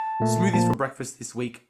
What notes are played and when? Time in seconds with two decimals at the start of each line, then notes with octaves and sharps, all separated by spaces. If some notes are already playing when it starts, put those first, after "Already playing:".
Already playing: A5
0.20 A#2 A3
0.54 A#2 F3 A#3 A5